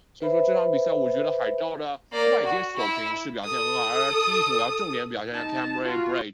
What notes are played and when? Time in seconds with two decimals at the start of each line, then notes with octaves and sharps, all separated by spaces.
0.20 B4 C5 E5 B5
2.11 A#3 D5
2.43 F#4
2.76 E4
3.44 A4 D#6
5.32 D#4 A5
5.81 F4 F#4